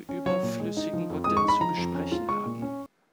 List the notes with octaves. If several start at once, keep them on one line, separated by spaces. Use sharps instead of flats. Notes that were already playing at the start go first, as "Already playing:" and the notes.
C#4
F#3 C#5
A#2
G#3
D#4
F3
F2
G#3 D#6
C#6
D#4 B5
F3 A#5
F2
C#4
F4
G#3 C#6
A#2
C#4